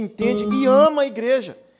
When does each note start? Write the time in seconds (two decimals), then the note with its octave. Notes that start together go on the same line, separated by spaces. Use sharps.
0.22 G#3
0.51 D6